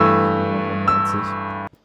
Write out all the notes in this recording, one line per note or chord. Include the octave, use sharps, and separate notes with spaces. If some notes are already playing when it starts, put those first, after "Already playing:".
Already playing: G2 E3 A3 E6
E6